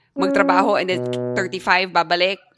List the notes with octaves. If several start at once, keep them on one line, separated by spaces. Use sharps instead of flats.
C#4
B2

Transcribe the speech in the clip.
magtrabaho and then 35, babalik.